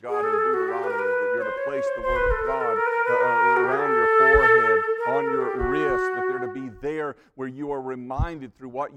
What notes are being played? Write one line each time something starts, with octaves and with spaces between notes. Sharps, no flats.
G#4
A4
G#4
A4
F#4
G4
B4
A#4
B4
C#5
C5
C#5
C#5
C5
C5
B4
A4
A#4
A4
A#4
B4
A#4
B4
A#4
F#4
G4
G#4
A4
A#4
A#4
A4
G4
F#4